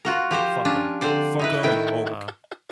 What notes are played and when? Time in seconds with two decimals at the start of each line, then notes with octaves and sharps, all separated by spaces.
0.05 F4 F#4 A#4
0.31 F3 G4 A#4 C5
0.65 C#4 D4 F4
1.01 D3 C4 C5 D5
1.39 D#4 E4 B4
1.63 A2 D#3 E4 G5